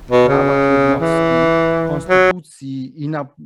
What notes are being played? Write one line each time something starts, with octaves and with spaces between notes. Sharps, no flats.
B2
C#3
E3
F#3